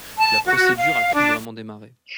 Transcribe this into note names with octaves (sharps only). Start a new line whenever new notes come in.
A5
F#4
F5
D4